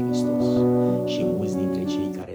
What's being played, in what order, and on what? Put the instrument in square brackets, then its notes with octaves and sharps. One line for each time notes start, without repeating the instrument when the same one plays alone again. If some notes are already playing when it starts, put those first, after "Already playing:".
Already playing: [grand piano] B2 [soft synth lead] B3
[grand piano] D4
D4
B2
B2
D4
F#3
D4
F#3
F#3
[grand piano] F#3 [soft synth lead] C#4
[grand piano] F#3
[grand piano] F#3 [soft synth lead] D4
[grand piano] F#3